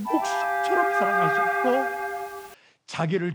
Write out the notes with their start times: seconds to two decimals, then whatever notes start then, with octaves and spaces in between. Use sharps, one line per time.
0.05 E5 G5 A5 B5
0.21 G4 F5 G#5 D6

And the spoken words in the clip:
목숨처럼 사랑하셨고 자기를